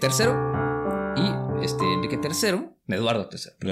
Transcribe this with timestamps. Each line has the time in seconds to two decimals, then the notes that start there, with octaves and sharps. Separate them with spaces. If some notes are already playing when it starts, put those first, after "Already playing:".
Already playing: C3 D6
0.22 D2
0.54 D2
0.85 G3
1.17 C3
1.48 D2
1.80 D3 C6
2.12 G2